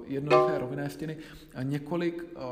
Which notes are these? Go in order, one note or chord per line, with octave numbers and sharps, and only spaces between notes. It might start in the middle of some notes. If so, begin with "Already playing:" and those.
F#4 B4 D#5 G5 C6 D6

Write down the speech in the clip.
jednoduché rovinné stěny eh, několik